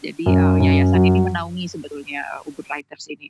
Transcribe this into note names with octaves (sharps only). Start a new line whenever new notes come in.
F#2
F#2
F#3